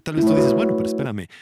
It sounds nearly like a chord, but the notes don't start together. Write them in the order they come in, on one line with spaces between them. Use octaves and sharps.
E4 A3 C#5 B4 F#4